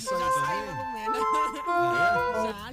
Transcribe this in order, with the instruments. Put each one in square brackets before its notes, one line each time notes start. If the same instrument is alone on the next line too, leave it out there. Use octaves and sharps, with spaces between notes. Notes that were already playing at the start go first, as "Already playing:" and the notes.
[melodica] C5
A5
A4
C6
F4
F5
B4
A3